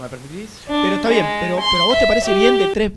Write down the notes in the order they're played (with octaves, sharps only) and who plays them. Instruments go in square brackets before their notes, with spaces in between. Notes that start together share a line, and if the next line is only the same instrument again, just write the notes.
[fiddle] D4
G#3
C6
E5
G4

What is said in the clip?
¿me permitís? pero está bien, pero, pero a vos te parece bien de tres,